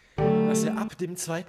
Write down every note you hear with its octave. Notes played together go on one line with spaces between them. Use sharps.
D3 F#3 G3 A3 A4